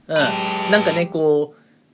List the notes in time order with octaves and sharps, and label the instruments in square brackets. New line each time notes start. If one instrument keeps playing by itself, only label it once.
[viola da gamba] F#3 G#3 G4 [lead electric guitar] B4 A5